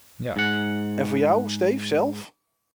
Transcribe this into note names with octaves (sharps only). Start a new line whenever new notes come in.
G#2 F#5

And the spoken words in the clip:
Ja. En voor jou, Steve, zelf?